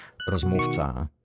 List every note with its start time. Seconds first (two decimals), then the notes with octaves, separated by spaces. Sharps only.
0.20 F#6
0.43 B2 F#4
0.55 D#3 C#6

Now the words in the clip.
rozmówca